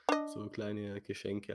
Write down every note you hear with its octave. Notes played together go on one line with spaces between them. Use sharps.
D4 D#5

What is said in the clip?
so kleine Geschenke.